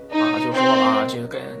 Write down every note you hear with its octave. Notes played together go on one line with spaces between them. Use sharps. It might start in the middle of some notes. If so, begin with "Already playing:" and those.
D#4
C4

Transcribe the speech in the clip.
啊，就说了啊，这个该